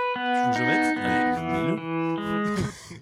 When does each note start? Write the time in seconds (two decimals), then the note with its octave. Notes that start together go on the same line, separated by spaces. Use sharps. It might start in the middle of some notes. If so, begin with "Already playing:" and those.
Already playing: B4
0.16 B3
0.56 D#4
0.96 B3
1.37 E3
1.78 E3
2.18 G#3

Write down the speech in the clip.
Tu veux que je mette? Allez. mais mets-le.